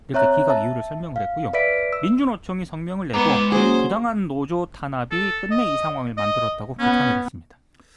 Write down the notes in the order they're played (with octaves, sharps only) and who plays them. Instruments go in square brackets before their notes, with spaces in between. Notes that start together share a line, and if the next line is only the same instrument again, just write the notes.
[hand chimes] C4 C#5 E5 A#5 F#6
E5 A5
F5
B4 D5 E5 B6 D7
E6
[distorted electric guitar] G#3 A#5 [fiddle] B3 [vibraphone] D6
[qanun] F#3 G#4 [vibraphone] A#3 C#4 [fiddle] C5
[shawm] A4
D#5
D#5
[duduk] B3 [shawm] C#4